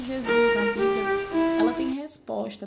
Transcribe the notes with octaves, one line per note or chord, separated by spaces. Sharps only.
A#4
G4
E4